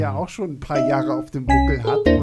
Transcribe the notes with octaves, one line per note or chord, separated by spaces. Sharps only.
D#4 E5
C2 C#4 G#5 B6
G#4 A4
D#2 A#3 D4 E4 C5 A#6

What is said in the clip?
ja auch schon ein paar Jahre auf dem Buckel hat mhm.